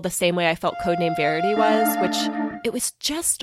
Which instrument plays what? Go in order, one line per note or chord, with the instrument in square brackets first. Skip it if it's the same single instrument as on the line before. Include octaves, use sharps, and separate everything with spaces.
[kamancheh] F5
[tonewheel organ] A3 D4 D#4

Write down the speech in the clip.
the same way I felt Codename Verity was, which it was just